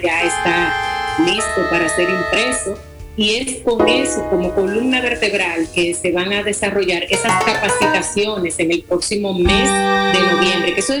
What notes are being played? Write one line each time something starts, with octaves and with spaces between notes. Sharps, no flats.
G#4 A4 G5 C6
A4 D#5 E5
D#4 F4 F#4 G#4 B4 D#5
A#4
F#3
A4
A5
B4
D#4
G3 G4 B4 G5 A5 D6 A#6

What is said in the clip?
ya está listo para ser impreso. Y es con eso, como columna vertebral, que se van a desarrollar esas capacitaciones en el próximo mes de noviembre, que eso es